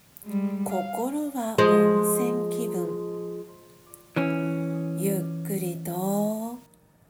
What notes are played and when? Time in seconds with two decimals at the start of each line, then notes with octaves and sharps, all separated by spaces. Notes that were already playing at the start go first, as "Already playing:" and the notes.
0.24 G3 G#3
0.71 F5
1.58 F3 G#3 C5
4.16 E3 C#4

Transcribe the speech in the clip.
心は温泉気分。ゆっくりと